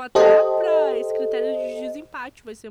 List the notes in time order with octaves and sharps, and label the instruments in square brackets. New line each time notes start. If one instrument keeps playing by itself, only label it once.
[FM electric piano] G4 A4 C5 D#5